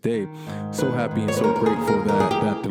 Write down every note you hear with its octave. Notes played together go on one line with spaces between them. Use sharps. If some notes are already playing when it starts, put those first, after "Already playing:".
D#3
G#2
D#3 B4
G#2
C#5
B4
D#2 A#4
A#4
G#4
D#2
A#4
E3 A#4
G#4
G4